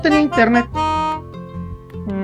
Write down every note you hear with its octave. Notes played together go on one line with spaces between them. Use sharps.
G4
F4
F4
D#4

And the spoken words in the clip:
tenía internet.